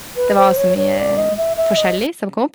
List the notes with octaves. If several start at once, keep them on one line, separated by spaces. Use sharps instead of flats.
B4
C5
C#5
C#5
D5
D#5
E5
E5
D#5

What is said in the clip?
Det var så mye forskjellig som kom opp.